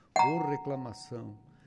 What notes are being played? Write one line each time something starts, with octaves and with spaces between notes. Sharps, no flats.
F#5 A#5